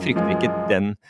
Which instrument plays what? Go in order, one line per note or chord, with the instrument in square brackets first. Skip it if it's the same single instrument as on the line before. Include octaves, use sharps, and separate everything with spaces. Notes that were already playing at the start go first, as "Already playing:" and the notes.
Already playing: [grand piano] F#2 F3 G#3
F3 G#3